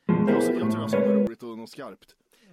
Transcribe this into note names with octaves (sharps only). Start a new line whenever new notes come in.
F#2 B2 D3 F3 G#3
B3 E4 G4 G#4 A#4 C5
A2
G#3 A#4 B4 C#5